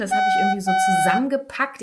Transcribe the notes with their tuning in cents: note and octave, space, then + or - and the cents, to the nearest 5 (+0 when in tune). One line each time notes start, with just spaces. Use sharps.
F#5 +30
F#5 +35